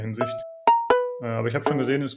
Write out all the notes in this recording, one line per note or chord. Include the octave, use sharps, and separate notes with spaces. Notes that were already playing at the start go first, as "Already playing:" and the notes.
E5
A#5
B4
D3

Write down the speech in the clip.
Hinsicht. Äh, aber ich habe schon gesehen, es